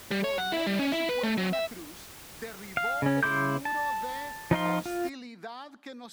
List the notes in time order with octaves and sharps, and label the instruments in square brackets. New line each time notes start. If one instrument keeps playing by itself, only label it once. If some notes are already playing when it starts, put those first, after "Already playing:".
[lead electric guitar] G3
C#5
F#5
E4
G3
C#4
E4
B4
A3
F#3
E5
[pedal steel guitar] F5
C#3 C#4
C#3 E4 C6 D6 G6
A5
F3 D#4 F4 C6
F4